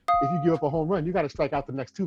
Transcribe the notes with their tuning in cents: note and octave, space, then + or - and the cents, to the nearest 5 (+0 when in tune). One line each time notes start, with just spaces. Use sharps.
F5 +0 D#6 +0